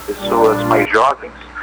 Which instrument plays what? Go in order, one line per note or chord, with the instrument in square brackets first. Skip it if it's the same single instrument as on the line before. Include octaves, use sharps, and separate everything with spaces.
[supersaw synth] A#2 G3 D4
F4